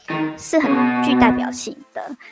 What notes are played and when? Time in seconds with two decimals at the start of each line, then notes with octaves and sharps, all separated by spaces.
0.10 D#3
0.64 C#3
0.71 B2